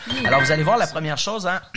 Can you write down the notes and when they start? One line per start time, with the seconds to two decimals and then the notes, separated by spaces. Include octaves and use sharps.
0.10 G7
0.17 D#7
0.25 A#6
0.32 C7
0.40 G6